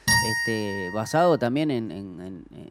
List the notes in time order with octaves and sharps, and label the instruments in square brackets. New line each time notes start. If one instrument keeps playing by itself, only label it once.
[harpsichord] A#5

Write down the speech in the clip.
este, basado también en,